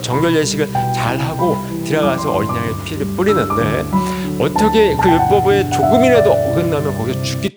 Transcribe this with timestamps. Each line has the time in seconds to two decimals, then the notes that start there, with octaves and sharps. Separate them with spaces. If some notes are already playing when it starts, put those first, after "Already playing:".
Already playing: B1
0.12 C2 B5
0.43 G3
0.75 B2 G5
1.06 C2
1.38 G3 B5
1.70 E3
2.02 F#2 D6
2.18 C6
2.33 G1 C6
2.49 D6
2.66 D2
2.97 G3
3.29 D3 E6
3.50 D6
3.61 D2
3.92 F#3 B5
4.24 D3
4.55 D2 A5
4.88 E1
4.99 A5
5.08 G5
5.19 G1 F#5
5.51 D3
5.72 F#5
5.83 G2 E5
6.15 G1 D5
6.46 C2
6.78 G3
7.09 C3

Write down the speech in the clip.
정결 예식을 잘 하고 들어가서 어린 양의 피를 뿌리는데 어떻게 그 율법에 조금이라도 어긋나면 거기서 죽기